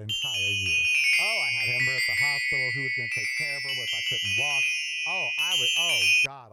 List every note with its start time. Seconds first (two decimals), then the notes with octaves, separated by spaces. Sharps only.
0.09 F7 G7
0.22 E7 F#7
0.34 D#7 F7
0.47 E7 F#7
0.66 D#7 F7
0.85 D#7 F7
0.94 D7 E7
1.04 C#7 D#7
1.13 C7 D7
1.60 C7
1.80 B6
1.98 C7
2.17 B6 C#7
3.12 D7 E7
3.24 C7 D7
3.37 C7 D7
3.50 D7 E7
3.69 E7 F#7
3.88 F7 G7
4.06 E7 F#7
4.25 D#7 F7
4.38 E7 F#7
4.50 D#7 F7
4.63 D7 E7
5.39 E7 F#7
5.51 F7 G7
5.64 F7 G7
5.76 E7 F#7
5.89 D7 E7
6.02 D#7 F7